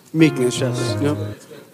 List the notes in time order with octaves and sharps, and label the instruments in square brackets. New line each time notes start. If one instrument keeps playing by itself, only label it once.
[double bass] C#3 [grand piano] F4
[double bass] B2
[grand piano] F4
[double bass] G#2 [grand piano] D#4